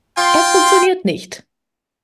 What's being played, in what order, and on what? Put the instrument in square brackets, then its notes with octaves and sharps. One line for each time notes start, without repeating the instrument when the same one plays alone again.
[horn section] F4 G5 C6